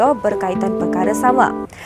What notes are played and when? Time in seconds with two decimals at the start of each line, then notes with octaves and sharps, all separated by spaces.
0.06 B4
0.31 G4
0.55 A3
0.80 D4
1.04 B4
1.29 G4